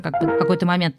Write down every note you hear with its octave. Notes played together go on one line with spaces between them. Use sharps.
F5
E4
A#4